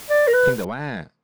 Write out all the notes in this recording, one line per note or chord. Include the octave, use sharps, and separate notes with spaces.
D5
A#4
B4